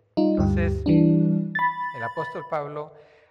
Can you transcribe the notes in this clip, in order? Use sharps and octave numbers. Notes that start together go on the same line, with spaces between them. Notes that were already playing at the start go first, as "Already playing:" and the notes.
G3 D#4 F4
D2 G2 G4
E3 G3 D4
B5 A6